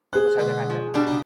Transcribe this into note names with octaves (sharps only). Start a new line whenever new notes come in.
G#4 C5 F#6
B2 D3 G#3
F3
B2 G3 D4 G4
C#3 D#4